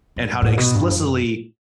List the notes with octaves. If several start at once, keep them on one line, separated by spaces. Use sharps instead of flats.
F#2
A2
B2
G2
F#2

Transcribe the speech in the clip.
and how to explicitly